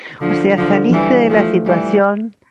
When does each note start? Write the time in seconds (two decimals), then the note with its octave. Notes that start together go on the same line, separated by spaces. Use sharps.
0.21 D3 F3
0.58 D3 F3
0.93 E3 G3
1.29 F3 A3
1.66 E3 G3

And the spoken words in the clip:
O sea, saliste de la situación,